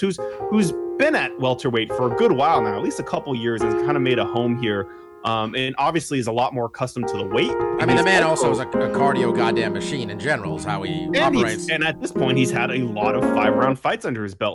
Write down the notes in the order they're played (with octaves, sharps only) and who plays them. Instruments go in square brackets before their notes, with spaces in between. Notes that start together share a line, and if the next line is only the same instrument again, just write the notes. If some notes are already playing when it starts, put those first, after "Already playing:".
[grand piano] G#4 C5
G4 A#4
F4 G#4
G#4 C5
G4 A#4
G4 A#4
F4 G#4
G4 A#4
F4 G#4
A#4
F4 G#4
G4 A#4
G#3 C4
G3 A#3
F3 G#3
F3 G#3
F3 G#3
D#3 G3
D#3
F3
D#3
F3
F3 G#3
G#3 C4
A#3 C#4
G#3 C4